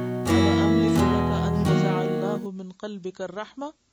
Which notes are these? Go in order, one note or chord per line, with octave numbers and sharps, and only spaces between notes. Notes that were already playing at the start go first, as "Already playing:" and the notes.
Already playing: B2 F#3 D#4
F#2 E3 A#3 C#4 E4
E2 B2 G#3
D#3 F#3 A#3